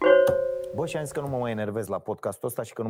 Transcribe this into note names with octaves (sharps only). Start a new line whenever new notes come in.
F#4 C5 C#5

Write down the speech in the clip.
Bă, și am zis că nu mă mai enervez la podcastul ăsta și că nu